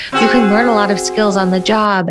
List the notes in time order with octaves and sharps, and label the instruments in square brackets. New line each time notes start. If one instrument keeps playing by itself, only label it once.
[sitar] C4 F#4 G#4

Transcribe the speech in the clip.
you can learn a lot of skills on the job.